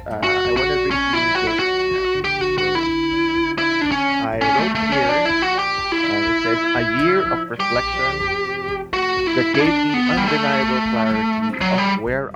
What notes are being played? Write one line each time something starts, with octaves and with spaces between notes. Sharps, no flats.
F#4
F#4
C#4
E4
F#4
E4
F#4
G4
F#4
F#4
E4
E4
D4
C#4
C#4
A3
A3
C#4
D4
E4
F#4
G4
E4
G4
F#4
E4
E4
D4
B3
G3
A3
F#3
G3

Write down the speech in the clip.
uh, I want to read you this now. So, I wrote here, um, it says, a year of reflection that gave me undeniable clarity of where